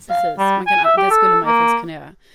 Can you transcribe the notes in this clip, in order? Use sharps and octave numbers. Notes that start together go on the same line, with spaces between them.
F5
G3
G#5
E5
G4
A4
A#3